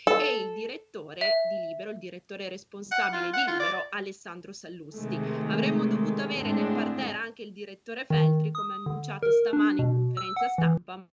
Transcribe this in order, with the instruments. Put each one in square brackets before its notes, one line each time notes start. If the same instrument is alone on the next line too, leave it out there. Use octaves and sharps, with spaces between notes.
[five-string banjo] A4
[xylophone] E5
[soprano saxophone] F#5
F4
F#5
F4
D5
[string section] C3 D#3 G#3 A3
A2 D3 G#3 C4 D4
[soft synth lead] D#3
D#6
D3
A#4
D4
B2
E6
F#5
E3